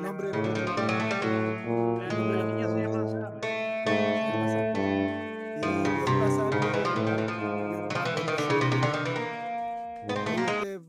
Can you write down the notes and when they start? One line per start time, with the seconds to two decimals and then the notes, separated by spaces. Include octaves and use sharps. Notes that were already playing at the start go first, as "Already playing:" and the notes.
Already playing: D#3
0.33 A2 C#3
0.44 D3
0.55 D#3
0.67 F3
0.77 A2 G3
0.89 F#3
1.00 A3
1.11 G3
1.21 A2 F#3
1.66 A#2
2.10 A2 G#3
3.43 A3
3.86 G#2 A3
4.30 A2
4.74 G2 A3
5.63 G2 F3
5.85 C#3
6.07 G2 C3
6.52 G#2 C#3
6.62 D#3
6.74 E3
6.85 F3
6.95 A2 E3
7.07 D#3
7.18 E3
7.28 F3
7.39 G#2
7.90 F#3
7.95 F3
8.05 E3
8.17 E3
8.28 D#3
8.38 D3
8.50 C#3
8.61 C3
8.72 C3
8.83 D3
8.94 D#3
9.05 E3
9.16 A#3
10.05 G#2 B3
10.16 C4
10.26 A3
10.37 A#3
10.48 G#3